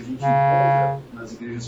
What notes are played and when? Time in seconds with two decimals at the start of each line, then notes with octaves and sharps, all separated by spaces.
0.22 C#3